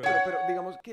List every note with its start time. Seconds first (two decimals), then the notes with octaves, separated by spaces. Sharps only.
0.03 C#5 F#5